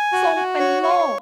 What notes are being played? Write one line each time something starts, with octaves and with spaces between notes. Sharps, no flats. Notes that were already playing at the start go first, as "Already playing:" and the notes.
Already playing: G#5
F#4
F#4
C#5
C#5